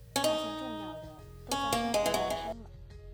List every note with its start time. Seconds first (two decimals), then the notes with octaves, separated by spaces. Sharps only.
0.16 C#4
0.24 D#4
1.51 C#4
1.73 A#3
1.94 G#3
2.06 E3
2.14 F#3
2.30 E3